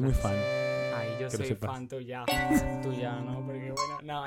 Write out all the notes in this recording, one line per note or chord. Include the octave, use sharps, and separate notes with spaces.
C3 D5
C3 D4 C#5 F#5 B6
C6 C#6